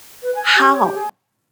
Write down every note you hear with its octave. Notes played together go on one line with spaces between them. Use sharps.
B4
G#5
G4
C#5
G4
G#4